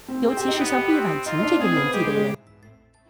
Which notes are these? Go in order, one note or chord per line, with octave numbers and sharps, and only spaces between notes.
C4
C4 G#4
G4
D#4
B3 G4
G4
C4
D#4 F4
D#4
D4
C4 G#4
B3
G#3 G4
G#3
G#3